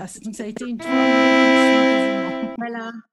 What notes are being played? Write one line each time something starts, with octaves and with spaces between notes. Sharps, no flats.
C4 E4